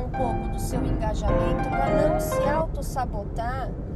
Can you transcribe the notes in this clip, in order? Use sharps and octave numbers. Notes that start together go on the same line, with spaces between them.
D2 C3 F3 A3 G5
C2 C3 D#3
D#2 D3 F3 A3 C5
G5
F5
F2 D#3 G3 D#5
C5
D#3 A3 D5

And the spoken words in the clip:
um pouco do seu engajamento para não se auto-sabotar